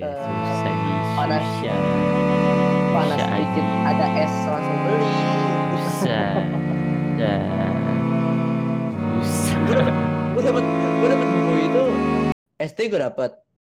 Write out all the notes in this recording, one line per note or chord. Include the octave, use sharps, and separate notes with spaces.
A2 E3 A3
D2 D3 F#3 B3 D4
A2 F#3 A3 C4
D3 F3 G#3 C4
D#2 D3 F3
C3 E3 A3
G2 D#3 F#3 A#3
E3 A3 C#4 F4
D#2 D#3 G#3 C#4 F#4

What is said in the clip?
Iya, susah Ji, susah. Panas Susah, sedikit Ji. ada es langsung beli. Susah. Susah. Susah. Gue dapet gue dapet buku itu SD gue dapet,